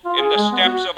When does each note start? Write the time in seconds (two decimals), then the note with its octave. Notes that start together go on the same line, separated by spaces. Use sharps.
0.05 F4
0.18 G#4
0.37 G#3
0.52 B3
0.65 F#4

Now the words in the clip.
in the steps of